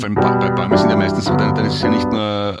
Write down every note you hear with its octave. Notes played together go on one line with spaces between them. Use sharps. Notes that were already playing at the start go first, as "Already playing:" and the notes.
B2 G3 B3
G2 E3 G3 D4 F#4
G2 D3 F#3 B3 F#4
G2 F#3 B3 D4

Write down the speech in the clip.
allem Ba- bei Bäume sind ja meistens, dann, dann ist es ja nicht nur